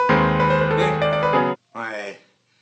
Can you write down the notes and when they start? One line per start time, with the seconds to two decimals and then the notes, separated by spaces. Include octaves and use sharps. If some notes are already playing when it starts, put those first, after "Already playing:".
Already playing: B4
0.09 D#2 D#3 G#3 C4
0.40 B4
0.50 C5
0.61 B4
0.71 A4
0.81 G#4
1.02 D5
1.13 D5
1.23 B4
1.33 C#3 F#3 B3 G#4